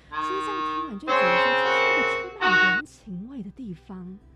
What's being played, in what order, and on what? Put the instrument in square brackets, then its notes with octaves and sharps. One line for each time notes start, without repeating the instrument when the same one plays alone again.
[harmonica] D#3
[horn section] C#3 C4 [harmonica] C5 C#5
[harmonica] A#3 F#4
[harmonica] D#3 A#5 [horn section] F#4